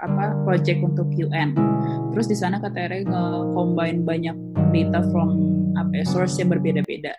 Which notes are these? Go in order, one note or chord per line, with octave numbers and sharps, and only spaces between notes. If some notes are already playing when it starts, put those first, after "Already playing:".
D3 G3 A#3
B2 G#3 C#4 E4
A#2 F3 A#3 D#4
G2 D#3 F#3
C#3 F#3 B3 D4